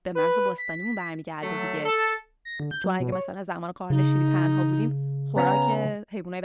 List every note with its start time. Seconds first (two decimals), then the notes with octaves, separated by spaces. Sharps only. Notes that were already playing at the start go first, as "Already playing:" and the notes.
0.15 B4
0.58 B6
1.43 F#3 A3
1.84 A4
2.45 A#6
2.60 D3
2.71 G6
2.84 F#3
3.00 B2
3.12 C#5
3.90 C#3 D#4
5.36 B3 C#4 F5 A#5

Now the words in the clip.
به مغز باستانیمون برمیگرده دیگه. چون اگه مثلا زمان کارنشینی تنها بودیم خوراک حیوانات